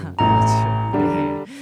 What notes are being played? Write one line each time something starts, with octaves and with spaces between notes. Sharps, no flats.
A1 A2 E3 A#5
D3 G3 D4